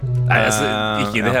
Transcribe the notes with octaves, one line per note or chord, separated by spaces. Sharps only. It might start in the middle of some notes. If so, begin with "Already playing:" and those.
C3
B2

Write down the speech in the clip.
Nei, altså, Eh, ikke i det ja.